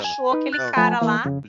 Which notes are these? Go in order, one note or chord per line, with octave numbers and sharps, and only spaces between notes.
G#5
D#4 B4
F#6 A6
F3 A3 G#5 A5
E3 A#3
F2 C#3